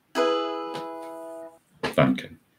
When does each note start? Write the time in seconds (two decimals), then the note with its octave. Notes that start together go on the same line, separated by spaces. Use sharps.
0.15 E4 G#4 B4 E5